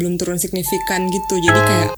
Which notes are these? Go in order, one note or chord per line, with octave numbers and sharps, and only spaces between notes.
A5
G#2 G#4 C5 E5 G#5